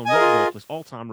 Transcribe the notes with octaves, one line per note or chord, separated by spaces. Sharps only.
F4 G#4 A#4 D#5 G#5